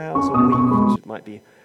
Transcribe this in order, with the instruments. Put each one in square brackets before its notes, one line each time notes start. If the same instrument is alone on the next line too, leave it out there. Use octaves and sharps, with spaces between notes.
[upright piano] C#4 C#6
B2 D#6
B2 C#6
G#3 B5